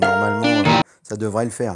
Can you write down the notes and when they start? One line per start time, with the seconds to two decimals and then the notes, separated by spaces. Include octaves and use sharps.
0.02 A#4 F5
0.44 D4
0.65 A#2 D#3 E3 G4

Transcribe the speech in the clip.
Normalement, euh, ça devrait le faire.